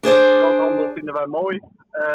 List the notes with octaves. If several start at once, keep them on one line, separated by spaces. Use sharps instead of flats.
D4 G#4 C5 D5